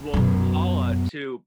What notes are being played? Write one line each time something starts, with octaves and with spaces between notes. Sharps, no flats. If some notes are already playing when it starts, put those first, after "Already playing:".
F#2 B2